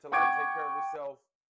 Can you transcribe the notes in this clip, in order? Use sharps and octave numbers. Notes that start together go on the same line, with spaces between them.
F#5 G5 C#6 D6 G#6 D7